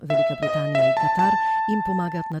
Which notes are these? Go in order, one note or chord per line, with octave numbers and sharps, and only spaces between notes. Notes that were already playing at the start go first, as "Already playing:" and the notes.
E5
D#5
E5
A5
A5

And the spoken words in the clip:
Велика Британија и Катар им помагаат на